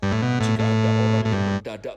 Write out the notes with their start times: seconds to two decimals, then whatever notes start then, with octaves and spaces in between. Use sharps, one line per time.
0.03 G2
0.12 A2
0.22 B2
0.40 A2
0.59 A2
1.25 A2
1.33 G2